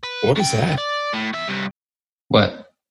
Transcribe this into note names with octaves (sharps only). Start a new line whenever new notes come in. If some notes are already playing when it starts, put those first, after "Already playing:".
B4
F#2 G5
D5
A2
E2 E5
G2 C3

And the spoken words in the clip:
what is that? what?